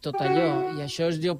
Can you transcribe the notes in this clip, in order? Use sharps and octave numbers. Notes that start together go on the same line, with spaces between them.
G4
F#4
E4
F#4